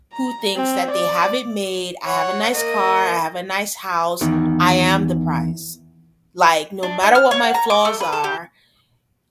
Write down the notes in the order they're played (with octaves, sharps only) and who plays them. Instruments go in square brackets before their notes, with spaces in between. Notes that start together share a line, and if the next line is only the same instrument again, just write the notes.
[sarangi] A#5
C4
D5
[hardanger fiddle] C#5 F#5
A#3 D#5
[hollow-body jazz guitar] E2 D#3
[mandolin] D4
D#4
F6
C#5
F#5
A#5
D6
A3
B4
A4
G4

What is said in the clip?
who thinks that they have it made. I have a nice car, I have a nice house, I am the prize. Like no matter what my flaws are,